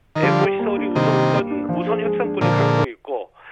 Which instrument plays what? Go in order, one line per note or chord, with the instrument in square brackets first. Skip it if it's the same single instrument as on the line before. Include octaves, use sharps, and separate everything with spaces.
[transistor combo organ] D#3
[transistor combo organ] D3 F3 [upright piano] G3
[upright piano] G4
A#3
D4
[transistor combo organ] C3 D#3 [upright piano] G3
[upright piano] G4
A#3
D4
F3
G#4
G#3
D4
[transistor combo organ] A#2 D3 [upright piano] F3
[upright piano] G#4